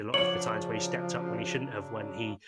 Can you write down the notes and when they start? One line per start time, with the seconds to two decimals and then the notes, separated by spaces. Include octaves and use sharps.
0.14 C#3 F3 F#3 D4 C#5 F#7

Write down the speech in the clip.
A lot of the times where he stepped up when he shouldn't have, when he